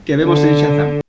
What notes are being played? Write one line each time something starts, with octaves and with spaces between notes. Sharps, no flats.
D3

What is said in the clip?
que vemos en Shazam.